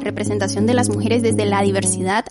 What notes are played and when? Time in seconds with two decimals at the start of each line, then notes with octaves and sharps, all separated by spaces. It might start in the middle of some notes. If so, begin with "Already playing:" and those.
Already playing: C#4
0.09 G#2
0.26 G#2
0.43 C#4
0.60 G#2
0.78 G#2
0.96 G#2
1.13 C#4
1.31 G#2
1.48 F#3
1.67 G#2
1.83 F#3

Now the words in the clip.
representación de las mujeres desde la diversidad.